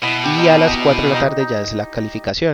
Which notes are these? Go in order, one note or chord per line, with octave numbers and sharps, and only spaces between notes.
B2 E4
G4
D#4
E4
D#4
E4
D#4
D#4